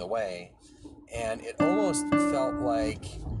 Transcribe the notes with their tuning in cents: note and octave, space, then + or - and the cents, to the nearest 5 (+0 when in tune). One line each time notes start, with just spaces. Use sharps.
D4 +10
D4 +5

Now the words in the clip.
the way. And it almost felt like